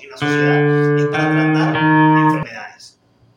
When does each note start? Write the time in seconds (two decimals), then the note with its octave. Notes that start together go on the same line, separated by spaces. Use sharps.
0.22 D3
1.14 D#3
1.75 D#3